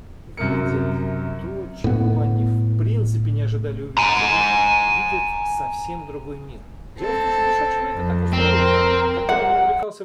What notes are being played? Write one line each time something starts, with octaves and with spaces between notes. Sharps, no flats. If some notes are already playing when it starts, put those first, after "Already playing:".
F#2 C3 A#4 C#7
A2 B3
G#5 A#5
C4 A4
F2
C4 A#4
F#5